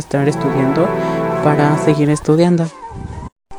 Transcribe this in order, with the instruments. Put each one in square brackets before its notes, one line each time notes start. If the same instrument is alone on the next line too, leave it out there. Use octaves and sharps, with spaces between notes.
[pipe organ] C3 E3 F#3 A3 E4